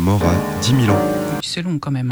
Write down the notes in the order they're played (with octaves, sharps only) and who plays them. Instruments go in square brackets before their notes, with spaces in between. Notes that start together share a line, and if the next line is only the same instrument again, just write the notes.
[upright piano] D#2 D3 G#3
G#2 D#3 F#3 D4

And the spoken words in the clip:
mort à 10 000 ans. Oui, c'est long quand même.